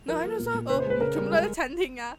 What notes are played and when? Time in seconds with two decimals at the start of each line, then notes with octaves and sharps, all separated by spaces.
0.08 F3 A#4
0.24 A#3
0.39 A#2
0.54 A#2
0.70 C#3 B4
0.80 C5
0.85 G#3
0.90 B4
1.01 C#3 A#4
1.16 G3
1.31 G#3